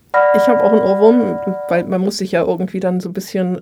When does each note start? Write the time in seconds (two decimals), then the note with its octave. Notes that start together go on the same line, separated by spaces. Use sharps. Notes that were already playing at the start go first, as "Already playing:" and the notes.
0.14 D5 F#5 B5 F6 A#6